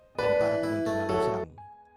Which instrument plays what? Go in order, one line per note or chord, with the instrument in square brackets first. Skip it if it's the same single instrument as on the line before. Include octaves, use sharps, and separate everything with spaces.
[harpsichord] D4 [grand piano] B4
[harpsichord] E3
E4
A3
[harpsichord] F#3 [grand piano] A4